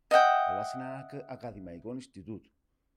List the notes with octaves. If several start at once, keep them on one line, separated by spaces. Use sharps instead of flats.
D#5 E5 F#5 G5